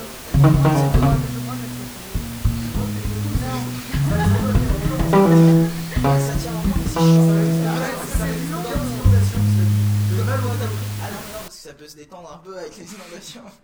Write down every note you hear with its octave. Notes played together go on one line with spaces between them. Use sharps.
C#3
D#3
C#3
D#3
C#3
B2
C#3
B2
A#2
A#2
G#2
G#2
B2
C#3
E2
G2
G#2
B2
D#3
D#3
E3
G3
E3
B2
C#3
E3
G3
E3
D#3
E3
E3
B2
G2
G#2